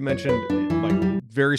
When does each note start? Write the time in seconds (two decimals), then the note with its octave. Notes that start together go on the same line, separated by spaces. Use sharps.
0.09 C#5
0.29 B4
0.50 D4
0.70 E3
0.90 G3
1.02 G3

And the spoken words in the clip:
mentioned eh, like very